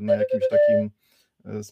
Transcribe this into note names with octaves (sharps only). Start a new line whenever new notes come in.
D5
C5
C5
C5
D5